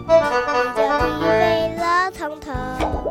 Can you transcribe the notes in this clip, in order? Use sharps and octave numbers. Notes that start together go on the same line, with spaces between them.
E4
D4
B3
D4
B3
A3
D4
B3
E3 A3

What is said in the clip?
一脚踢飞了从头。